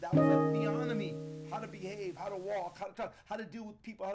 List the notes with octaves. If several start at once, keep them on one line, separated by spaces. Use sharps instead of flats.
D#3 C#4 D#5